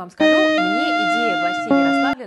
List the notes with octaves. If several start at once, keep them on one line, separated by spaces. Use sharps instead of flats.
D#4 D#5
F5
C#4 F5